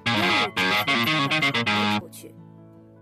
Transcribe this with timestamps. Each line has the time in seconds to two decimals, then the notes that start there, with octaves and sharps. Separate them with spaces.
0.07 A#2
0.14 G#2
0.22 F#2
0.29 G#2
0.57 F#2
0.71 G#2
0.88 C#3
0.95 A#2
1.07 D#3
1.19 C#3
1.31 D#3
1.43 C#3
1.55 A#2
1.67 G#2